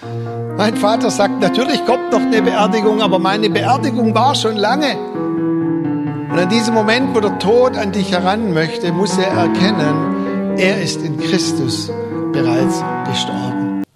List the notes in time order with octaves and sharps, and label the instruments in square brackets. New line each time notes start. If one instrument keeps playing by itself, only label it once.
[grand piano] A#2
A#2
D#4
C4
B2
C4
F4
F4
F4
C4
F#3
F#3
C4
E3
E3
A#2
A3
A#2
B3
B3
F#3
G#3
E3
E3
D3
D3
D3
B2
B2
B2
F#2
F#2
G#3
F#2
G3
F#2
A#3
A#3
F3
F#3
A2
F#3
C#4
G3
G3
D#3
D#3
D#3
E3
G#2
G#2
A#3
E3
E3
F#3
B2
B2
G2
G2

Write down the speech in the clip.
Mein Vater sagt, natürlich kommt noch eine Beerdigung, aber meine Beerdigung war schon lange. Und an diesem Moment, wo der Tod an dich heran möchte, muss er erkennen, er ist in Christus bereits gestorben.